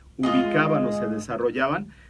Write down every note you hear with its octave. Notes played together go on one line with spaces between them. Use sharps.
G#3 F4 G#4 D#5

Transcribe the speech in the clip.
ubicaban o se desarrollaban